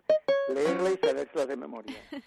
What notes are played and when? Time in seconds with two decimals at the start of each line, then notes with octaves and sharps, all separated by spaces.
0.09 D#5
0.28 C#5
0.65 F#3 C#4
1.03 A#4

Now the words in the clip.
leerla y sabérsela de memoria.